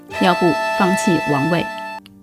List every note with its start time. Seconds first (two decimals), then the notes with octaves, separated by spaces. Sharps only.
0.13 E5 A5